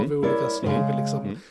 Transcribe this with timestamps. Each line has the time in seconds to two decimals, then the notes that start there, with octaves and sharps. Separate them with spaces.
0.23 E4 A#4 C#5 D5
0.66 C#3 G#3